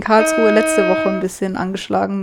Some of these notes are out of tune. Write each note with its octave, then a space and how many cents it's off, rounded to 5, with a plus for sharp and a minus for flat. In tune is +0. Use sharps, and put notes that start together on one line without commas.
D#4 +30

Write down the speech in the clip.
Karlsruhe letzte Woche ein bisschen angeschlagen